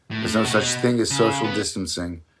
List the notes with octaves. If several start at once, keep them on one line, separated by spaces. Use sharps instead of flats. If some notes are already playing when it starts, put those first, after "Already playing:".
A2
B2
C#3
B3